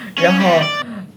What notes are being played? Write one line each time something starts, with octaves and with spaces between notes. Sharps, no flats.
C#4
E2 G3
D5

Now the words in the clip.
然后